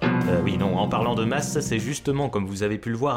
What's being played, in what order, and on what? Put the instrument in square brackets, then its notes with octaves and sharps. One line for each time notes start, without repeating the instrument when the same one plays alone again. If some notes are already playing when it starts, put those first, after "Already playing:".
[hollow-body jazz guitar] C2 G#2 B2 F3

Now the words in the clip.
euh, oui, non, en parlant de masse, c'est justement, comme vous avez pu le voir,